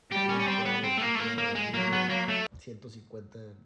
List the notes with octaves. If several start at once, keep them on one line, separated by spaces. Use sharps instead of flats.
G3 G4
C#4
C#4
C4
B3
C4
A3
A#3
A3
A#3
A#3
G#3
F#3 A#3
B3
A#3
A3